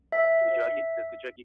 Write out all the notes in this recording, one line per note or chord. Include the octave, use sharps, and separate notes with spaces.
E5